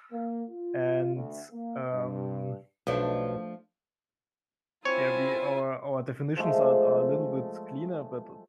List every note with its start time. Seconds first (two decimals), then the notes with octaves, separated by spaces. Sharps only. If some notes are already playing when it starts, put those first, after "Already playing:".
0.12 A#3
0.50 F4
1.16 D2
1.52 A#3
1.93 G2
2.87 B1 F3 A3 D4
4.85 C4 E4 F4 C#5 G#5
6.37 F3 G#3 A3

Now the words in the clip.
and um, yeah, we our our definitions are, are a little bit cleaner, but